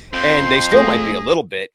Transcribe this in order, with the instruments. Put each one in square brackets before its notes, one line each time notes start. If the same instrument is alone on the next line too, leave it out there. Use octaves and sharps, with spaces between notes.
[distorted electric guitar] F2 [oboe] C5 [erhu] C6
[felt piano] A3 A4 A#6 [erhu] G#4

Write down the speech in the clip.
and they still might be a little bit.